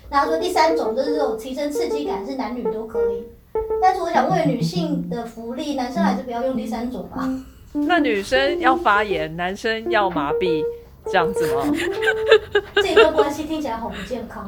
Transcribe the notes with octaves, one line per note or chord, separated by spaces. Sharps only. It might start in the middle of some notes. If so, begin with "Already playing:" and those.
A#4
A4
A4
A#4
A4
A#4
A4
A#4
A4
G4
A4
A#4
A4
A4
A#3
E3
E3
E3
F3
G3
A3
C4
D4
E4
D4
G4
F4
E4
F4
A4
G4
F4
F4
D4
A#4
A#4
A4
A#4
A#4
D4
E4
F4
G4
A4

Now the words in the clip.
那说第三种就是这种提升刺激感是男女都可以。但是我想为女性的福利，男生还是不要用第三种吧。那女生要发炎，男生要麻痹，这样子吗？这一段关系听起来好不健康。